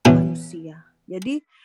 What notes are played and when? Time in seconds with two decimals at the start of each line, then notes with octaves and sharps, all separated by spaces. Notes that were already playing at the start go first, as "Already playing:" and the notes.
0.05 B2 E3 F#3 D4